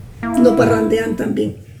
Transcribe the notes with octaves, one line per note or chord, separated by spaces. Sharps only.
A#3 E4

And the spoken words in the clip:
no parrandean también.